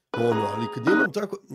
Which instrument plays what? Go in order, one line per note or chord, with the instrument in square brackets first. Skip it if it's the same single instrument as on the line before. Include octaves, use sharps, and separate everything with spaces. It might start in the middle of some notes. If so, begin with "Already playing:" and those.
[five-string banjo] B4
[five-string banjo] G#4 [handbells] A#5
[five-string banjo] D#4 [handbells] F6 F#6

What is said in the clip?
Ono, ali kad imam tako,